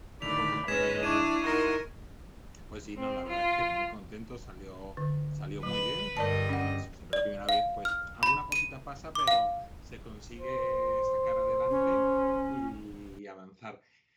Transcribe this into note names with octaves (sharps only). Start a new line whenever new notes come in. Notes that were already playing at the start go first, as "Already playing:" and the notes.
A2 D3 D#3 D5 B5 F7
G#2 G#3 C#4 B4 D#5 G#6 B6 E7
D4 E4 C#6 G#6 D#7
D#4 F#4 A#4 C6 C#6 A#6
C4
F4
D3
F#3 B4
G2 D3 A#4 D5 D#5 A5
C#4 F#5
D5
F5
F6
B5
D#7
D6
F5
C5
C#4